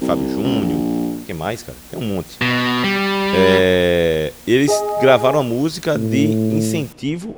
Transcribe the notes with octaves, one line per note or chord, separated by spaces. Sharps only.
C2
C#2
A#1
B2
G3
G#4 D#5
A2